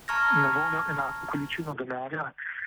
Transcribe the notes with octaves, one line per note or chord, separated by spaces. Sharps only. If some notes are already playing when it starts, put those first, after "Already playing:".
A5 A#5 C#6 F6 G#6 A#6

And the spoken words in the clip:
na voljo enako količino denarja